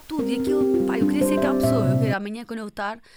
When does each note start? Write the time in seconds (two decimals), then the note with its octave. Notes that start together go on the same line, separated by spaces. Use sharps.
0.19 C4 A#4
0.40 C4
0.47 G4
0.61 C4
0.74 F4
0.80 G3
1.01 G3 D4
1.21 G3 C5
1.37 E5
1.42 C4 D5
1.63 A#2 E5
1.84 C3